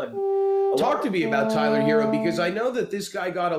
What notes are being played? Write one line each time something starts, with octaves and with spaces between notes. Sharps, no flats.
G4
A3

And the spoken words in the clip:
And Talk lot- to me about Tyler Herro because I know that this guy got a